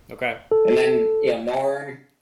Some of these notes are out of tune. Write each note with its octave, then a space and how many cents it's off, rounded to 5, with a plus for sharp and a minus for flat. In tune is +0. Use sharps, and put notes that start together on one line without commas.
A4 +0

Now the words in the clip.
Okay. And then you know, Norn